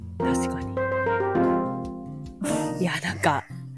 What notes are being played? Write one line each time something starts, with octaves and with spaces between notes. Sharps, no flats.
F3 C4 A#4
C5
C5
A#4
G4
F3 G#3 C4 F4
D4
D#3 A#3 D#4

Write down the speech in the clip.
確かに。いや、なんか、